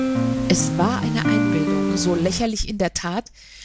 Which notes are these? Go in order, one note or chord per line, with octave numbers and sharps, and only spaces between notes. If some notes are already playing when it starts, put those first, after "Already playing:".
Already playing: C4
A#2
A#2
D#3
G2
D#3
A#2 D4
G3
G3
F2
F2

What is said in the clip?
Es war eine Einbildung, so lächerlich in der Tat,